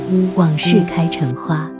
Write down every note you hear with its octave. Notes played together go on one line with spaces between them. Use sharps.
F#3
F3